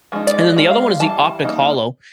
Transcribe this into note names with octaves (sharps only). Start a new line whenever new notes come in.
F3 G#3 D#4
D5
D#5
F3 G#3
F5
E3 G3 A5
E3 G3 A#3 D#4